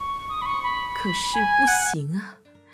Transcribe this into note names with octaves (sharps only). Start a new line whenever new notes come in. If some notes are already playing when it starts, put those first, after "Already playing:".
Already playing: C#6
D#6
B5
C#6
B5
G#5
F#5